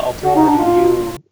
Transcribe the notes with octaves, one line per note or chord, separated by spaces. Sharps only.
F#4
D#4
D4
F4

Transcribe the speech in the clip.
I'll, throw over to you